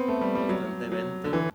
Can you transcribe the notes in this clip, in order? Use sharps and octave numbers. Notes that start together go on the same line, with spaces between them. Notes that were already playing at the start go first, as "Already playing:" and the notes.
Already playing: B3 C4
A3
G3
G3
F#3
F#3
D3
E3